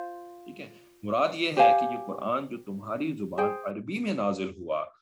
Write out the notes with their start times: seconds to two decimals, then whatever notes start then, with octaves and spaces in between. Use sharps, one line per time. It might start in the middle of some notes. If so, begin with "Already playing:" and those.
Already playing: F4 C5 F5
1.57 G4 C5 F5 G#5
3.38 G#4 C5 G5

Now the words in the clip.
ٹھیک ہے؟ مراد یہ ہے کہ یہ قرآن جو تمہاری زبان عربی میں نازل ہوا،